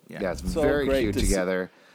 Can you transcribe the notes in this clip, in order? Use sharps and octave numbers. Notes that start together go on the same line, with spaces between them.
F1
C#2
A#3
B1
D#3
C4
G2
D#1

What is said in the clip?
yeah, it's So very cute to see- together.